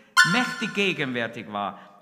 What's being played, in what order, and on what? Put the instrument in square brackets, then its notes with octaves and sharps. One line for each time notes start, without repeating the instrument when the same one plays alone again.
[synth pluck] C6 F6 F#6 A6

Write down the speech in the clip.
mächtig gegenwärtig war.